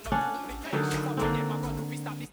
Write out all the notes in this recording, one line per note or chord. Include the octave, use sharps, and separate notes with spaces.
C#4 D4 F#5
D3 D#3 F#3
D3 A#3 C4